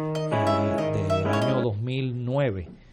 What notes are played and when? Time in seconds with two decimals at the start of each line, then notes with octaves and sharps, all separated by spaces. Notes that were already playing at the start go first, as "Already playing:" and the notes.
Already playing: D#3
0.15 D#5
0.31 G#3 C#4 E4
0.47 E5
0.78 D#3 D#5
1.10 E5
1.25 G#3 C#4 E4
1.33 C#5
1.42 D#5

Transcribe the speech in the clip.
eh, del año 2009